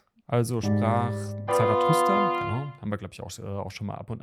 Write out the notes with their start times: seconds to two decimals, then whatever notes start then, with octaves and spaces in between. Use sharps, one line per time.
0.63 G#2 G3
1.48 B3 F4 B4 D5 G5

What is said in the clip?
also sprach Zarathustra, genau, haben wir, glaube ich, auch, äh, auch schon mal ab und